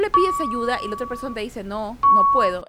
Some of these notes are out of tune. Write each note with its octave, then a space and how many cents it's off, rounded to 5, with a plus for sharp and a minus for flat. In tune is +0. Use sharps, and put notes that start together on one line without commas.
C#6 +40
C#6 +5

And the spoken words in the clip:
le pides ayuda y la otra persona te dice no, no puedo,